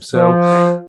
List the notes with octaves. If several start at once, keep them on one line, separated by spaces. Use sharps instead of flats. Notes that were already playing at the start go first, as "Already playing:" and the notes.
F3